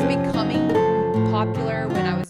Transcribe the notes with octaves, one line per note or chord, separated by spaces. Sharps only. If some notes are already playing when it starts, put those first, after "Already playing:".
Already playing: F2 C3 F3 C#4
F2 C#3 F#3 D#4
D#4
A#4
F#2 C#3 F3 A4
A2 F3
F2 C3 D#3
F4
F#2 D#3 F#3 F#4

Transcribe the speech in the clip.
Yeah. becoming popular when I was